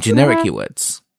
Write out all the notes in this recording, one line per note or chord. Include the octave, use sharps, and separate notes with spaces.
A#4
D4
C#4
E4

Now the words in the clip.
generic keywords.